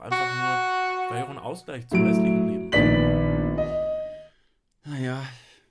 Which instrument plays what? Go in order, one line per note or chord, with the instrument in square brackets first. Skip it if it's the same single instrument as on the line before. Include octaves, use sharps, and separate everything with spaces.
[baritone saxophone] F#4
[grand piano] A2 F#3 D7
A#1 D#3 B3 D5 B6 F#7
D#5